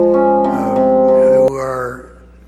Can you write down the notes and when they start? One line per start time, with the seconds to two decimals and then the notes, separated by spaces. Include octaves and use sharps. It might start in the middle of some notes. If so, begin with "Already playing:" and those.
Already playing: F3 G#3
0.14 C#4
0.44 C3
0.76 C3
1.08 C3